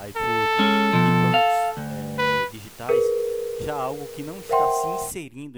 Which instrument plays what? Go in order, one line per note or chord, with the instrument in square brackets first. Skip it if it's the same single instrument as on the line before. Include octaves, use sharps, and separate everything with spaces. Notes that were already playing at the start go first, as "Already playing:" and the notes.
[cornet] A4
[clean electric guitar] G#3 C#4
B2 F3
F5
D2
[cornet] B4
[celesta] G#4 A#4 B4
A#4 C5 E5 F#5 G5 C6